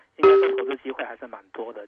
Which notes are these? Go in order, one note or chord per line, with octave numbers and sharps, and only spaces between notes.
G4